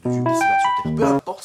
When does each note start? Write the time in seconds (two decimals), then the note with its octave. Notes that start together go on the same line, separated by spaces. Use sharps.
0.05 B2
0.26 E4
0.41 G5
0.65 B5
0.85 D#2
1.02 C#3